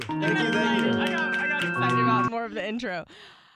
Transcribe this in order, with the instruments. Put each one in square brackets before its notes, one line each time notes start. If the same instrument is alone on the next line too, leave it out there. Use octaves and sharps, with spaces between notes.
[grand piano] D#3 [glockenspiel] A#5
[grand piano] F3 [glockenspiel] G6
[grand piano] A#3 [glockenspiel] G7
[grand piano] A#3 [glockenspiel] F6
[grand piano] G#3 [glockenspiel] G7
[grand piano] F#3 [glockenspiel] G7
[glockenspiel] E7
G6
G6
E7
[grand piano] F3 [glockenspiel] F6
[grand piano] B2 [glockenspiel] C#6
[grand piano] B2 [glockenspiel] C#6
[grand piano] C3 [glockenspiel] F6